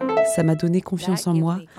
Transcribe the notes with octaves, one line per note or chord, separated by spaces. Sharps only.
C4
A4
E5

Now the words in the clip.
Ça m'a donné confiance en moi